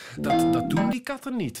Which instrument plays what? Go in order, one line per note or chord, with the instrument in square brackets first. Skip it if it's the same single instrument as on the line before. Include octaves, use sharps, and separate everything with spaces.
[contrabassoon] D2
[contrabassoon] E2 [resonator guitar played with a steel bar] F5
[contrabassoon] E1
[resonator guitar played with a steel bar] G3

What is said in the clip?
Dat, dat doen die katten niet.